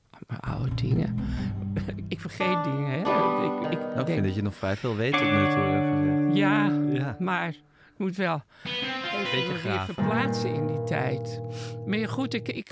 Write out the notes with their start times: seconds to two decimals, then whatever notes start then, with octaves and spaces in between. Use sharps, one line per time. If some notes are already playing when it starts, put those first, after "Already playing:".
0.46 D4
0.68 A#2 C#3
0.91 E3 G#3
1.18 B1 B2
1.37 G2 G3
1.77 E3
2.40 D4
3.05 G3 B3 D4
3.64 D#3
5.13 D3 D4 C#5 F#5 D6
8.66 B3
8.83 C4
9.03 F4
9.25 B4
9.98 G2 A#2 D#3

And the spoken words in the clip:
Allemaal oude dingen. ik vergeet dingen, hè. Ik, ik Nou, ik denk, vind dat je nog vrij veel weet tot nu toe, eerlijk gezegd. Ja, Ja. maar ik moet wel even weer graven. verplaatsen in die tijd. Maar ja, goed, ik, ik